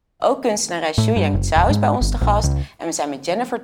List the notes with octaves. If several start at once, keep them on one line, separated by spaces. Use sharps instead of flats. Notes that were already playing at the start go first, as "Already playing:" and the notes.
A2
G2
F#1
D1
G#2
G1
A#1
C#2